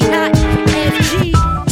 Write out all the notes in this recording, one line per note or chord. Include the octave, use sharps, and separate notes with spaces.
G#3 D#4 G#4 A4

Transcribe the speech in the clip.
hot. FG,